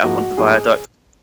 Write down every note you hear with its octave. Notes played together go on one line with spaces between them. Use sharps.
G#2 F3 A#3 F#4
G#2 F3 A#3 G#4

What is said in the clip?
up onto the viaduct,